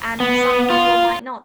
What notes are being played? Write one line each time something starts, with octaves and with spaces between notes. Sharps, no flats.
B3
F4